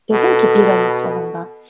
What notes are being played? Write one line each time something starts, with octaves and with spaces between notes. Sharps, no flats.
B2 A4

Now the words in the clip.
Dedim ki bir ayın sonunda.